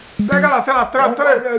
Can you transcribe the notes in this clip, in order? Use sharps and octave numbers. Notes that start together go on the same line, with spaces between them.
G#3
F#3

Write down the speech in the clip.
Pega lá, sei lá, tra, tra...